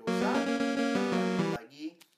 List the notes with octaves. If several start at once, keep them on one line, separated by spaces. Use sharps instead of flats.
F#3 A#3
G3 B3
A#3 C#4
A#3 C#4
A#3 C#4
A#3 C#4
G3 B3
F#3 A#3
E3 G3